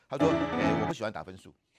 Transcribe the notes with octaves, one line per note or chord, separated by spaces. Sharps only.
E2 C#3 E3 D4
E4
D4
B3
E2 C#3 E3 C#4